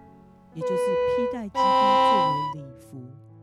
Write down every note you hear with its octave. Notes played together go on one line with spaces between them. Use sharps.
B4
C4 B5